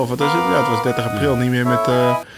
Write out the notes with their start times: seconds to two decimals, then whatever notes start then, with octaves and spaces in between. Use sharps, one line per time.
0.20 B3 A#4 F5 B5 D6 F6
0.86 D#5 F#5
1.65 E4 A4 C#5 E5
1.90 E4 D#5 G#5 B5